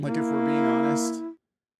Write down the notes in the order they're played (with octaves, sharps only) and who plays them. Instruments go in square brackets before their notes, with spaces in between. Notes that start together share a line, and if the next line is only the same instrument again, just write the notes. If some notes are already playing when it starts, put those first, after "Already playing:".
[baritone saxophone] A#3 [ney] E4